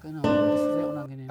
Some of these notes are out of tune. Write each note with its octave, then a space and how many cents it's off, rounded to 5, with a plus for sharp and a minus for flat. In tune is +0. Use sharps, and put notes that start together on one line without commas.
D4 +15 C5 +0